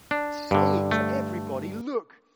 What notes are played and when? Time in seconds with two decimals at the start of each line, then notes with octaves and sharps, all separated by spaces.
0.11 D4
0.51 G2 D3
0.91 A3